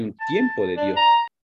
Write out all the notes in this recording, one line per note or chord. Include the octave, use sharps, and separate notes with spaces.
A5
D4
A#5